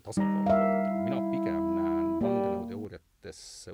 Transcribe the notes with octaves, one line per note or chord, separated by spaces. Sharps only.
G3 D#4 A#5
A#3 E5 F5
E4
G3 A#3